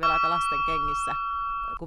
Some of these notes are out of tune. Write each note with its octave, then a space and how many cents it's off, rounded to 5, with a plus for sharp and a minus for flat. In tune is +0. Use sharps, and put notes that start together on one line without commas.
C#6 +40 E6 +45